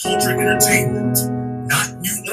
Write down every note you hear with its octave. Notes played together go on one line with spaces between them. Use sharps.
G#3 F#4
B2
G#3 F#4
G#3 F#4
B2
G#3
B2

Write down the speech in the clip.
culture, and entertainment. Not New